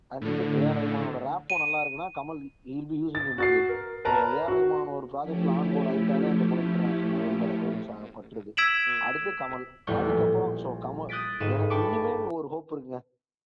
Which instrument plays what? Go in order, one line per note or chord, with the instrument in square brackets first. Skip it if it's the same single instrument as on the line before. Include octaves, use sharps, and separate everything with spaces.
[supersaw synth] A2 D3
[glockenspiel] D#7
[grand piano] A6
F#4 A6 C7
A#4
A#4 B4 C#5 A5 A#5
F#4
[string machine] F3 A3 C#4 E4 G4
[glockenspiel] E6 G#6 B6 D7 E7 F#7
[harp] A1 E2 A2 G3 C#6 G6
A#1
D#6 F#6 G6 A6 B6 D7
G1 G#2 D#4 B4 D#7 E7
G5 A5 B5 C#6 D6